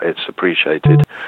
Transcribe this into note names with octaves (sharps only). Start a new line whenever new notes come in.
D3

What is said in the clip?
It's appreciated.